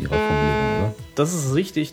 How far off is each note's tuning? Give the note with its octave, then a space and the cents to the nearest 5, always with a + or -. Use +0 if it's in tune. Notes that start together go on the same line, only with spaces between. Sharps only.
A3 -45